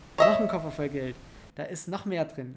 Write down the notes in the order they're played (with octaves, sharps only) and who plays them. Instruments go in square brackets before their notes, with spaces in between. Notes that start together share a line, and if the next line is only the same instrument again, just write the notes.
[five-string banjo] C#5 D#5 E5